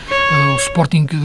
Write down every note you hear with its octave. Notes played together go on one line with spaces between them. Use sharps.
C#5